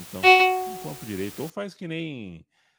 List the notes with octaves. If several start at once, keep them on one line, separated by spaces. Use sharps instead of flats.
F#4